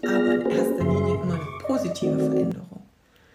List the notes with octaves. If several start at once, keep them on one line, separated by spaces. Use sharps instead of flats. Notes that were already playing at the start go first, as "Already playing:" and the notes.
B3 F4 G#4 D5 F6 A#6
A#3 C#4 F#4 G#4 B4 C5
F#2 C#3 G#4 E5 C6
C#6 D6
D5 D#5
D#3 A3 C4 F#4 D5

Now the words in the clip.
aber in erster Linie immer eine positive Veränderung.